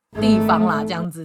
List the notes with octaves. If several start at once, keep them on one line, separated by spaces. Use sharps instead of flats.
G#1 A3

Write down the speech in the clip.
地方啦，这样子。